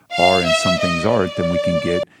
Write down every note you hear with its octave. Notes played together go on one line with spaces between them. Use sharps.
F5
E5
D#5
D5